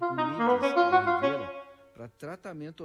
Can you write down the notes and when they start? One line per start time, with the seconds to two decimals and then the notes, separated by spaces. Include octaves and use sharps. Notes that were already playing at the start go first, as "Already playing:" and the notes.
0.02 F4
0.17 D#4
0.39 A#3
0.47 B3
0.62 C#4
0.76 F4
0.92 F#4
1.06 F4
1.22 C#4